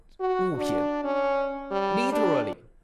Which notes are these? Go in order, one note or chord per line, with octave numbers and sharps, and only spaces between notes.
F#4
D4
C#4
G3
D4